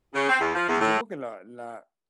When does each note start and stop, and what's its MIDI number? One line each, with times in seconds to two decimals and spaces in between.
0.14 0.25 49
0.28 0.37 60
0.40 0.52 40
0.54 0.65 53
0.67 0.76 40
0.80 0.98 45